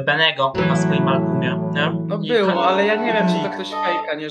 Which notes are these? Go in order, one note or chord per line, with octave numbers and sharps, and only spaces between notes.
A2 E3 F#3
G2 C#3 A3 C#4 A#4 F#5
E5 A5
A4 D#5